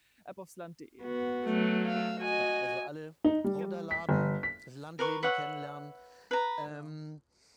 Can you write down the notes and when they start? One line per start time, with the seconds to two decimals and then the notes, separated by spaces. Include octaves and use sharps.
1.02 B3 F#4
1.45 F#3 A3
1.87 F5 E6
2.22 F#4 D#5 G#5
3.24 D#4
3.44 G3
3.91 B6
4.09 G1
4.43 B6
4.99 A#4 B4 C#6
5.23 B4 C#5 E5 F#5
6.31 B4 A#5